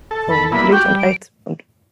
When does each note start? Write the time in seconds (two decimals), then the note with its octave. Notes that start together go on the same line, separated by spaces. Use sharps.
0.11 A4
0.29 B5
0.52 A#3 B3 E4 B5
0.72 F#4 G4 G5
0.85 G3
0.99 D7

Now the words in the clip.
So, ne? links und rechts und